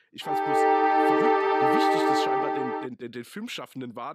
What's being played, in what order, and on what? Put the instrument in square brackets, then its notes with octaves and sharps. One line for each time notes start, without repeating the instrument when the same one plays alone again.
[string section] D#4 G4 A4